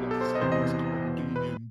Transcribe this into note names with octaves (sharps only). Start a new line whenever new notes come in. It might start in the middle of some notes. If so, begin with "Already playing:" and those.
Already playing: B1 B2 G4
A4
C5
D#5
E2 C3 E3 C5
D#5
C5
E2 B2
B4